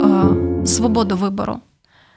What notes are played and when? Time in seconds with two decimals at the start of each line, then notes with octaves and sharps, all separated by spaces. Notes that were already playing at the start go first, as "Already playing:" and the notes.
Already playing: C#4 F4
0.22 F2
0.58 F3